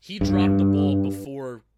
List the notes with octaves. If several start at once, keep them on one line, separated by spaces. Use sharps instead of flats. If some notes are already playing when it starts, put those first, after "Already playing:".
G2